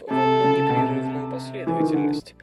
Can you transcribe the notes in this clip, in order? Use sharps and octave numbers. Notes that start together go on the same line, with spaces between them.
C3 A4
C#3
B2
C3
E3
D#3
D3